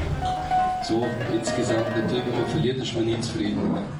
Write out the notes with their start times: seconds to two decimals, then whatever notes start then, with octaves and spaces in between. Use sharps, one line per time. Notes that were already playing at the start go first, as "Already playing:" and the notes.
Already playing: F#2
0.14 C4
0.22 F#5
0.36 D#3
0.51 F#5
0.58 G#3
0.81 A2 F5
1.02 A2 D#5
1.20 C#5
1.25 F#3 D5
1.47 A#3 D#5
1.69 A2 D#5
1.78 D5
1.86 A2 D#5
2.14 F#3
2.35 A#3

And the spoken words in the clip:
so insgesamt natürlich, wenn man verliert, ist man nie zufrieden.